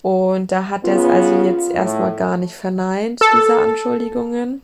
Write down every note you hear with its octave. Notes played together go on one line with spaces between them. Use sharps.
C#3 B3 F4
A2
A4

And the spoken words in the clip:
Und da hat er es also jetzt erstmal gar nicht verneint, diese Anschuldigungen.